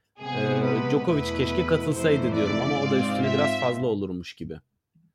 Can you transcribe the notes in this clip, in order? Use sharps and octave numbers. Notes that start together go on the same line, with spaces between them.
C3 G#3 B3 G#4
B4
E2 B2 A3 E4 B4
F2 C3 E3 A3 E4 C5
D5
G#2 G#3 C4 F4
E5